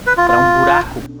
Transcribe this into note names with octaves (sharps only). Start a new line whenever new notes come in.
B4
F4
F4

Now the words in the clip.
para um buraco